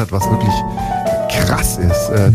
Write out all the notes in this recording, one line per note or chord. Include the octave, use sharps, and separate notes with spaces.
A#2 F#3 A3 A#5
A5
G5
F#5
E5
D#5
A2 F#3 A3 D#5
D5